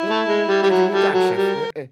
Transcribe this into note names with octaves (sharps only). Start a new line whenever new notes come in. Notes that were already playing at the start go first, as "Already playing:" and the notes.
Already playing: E4
A3
G#3
G3
G3
F#3
G3 A4
F#3
A#4
G3